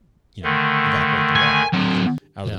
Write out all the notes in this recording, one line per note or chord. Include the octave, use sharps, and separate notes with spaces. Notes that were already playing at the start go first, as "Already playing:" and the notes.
D3 D#3 A3
G#5
F#3 C4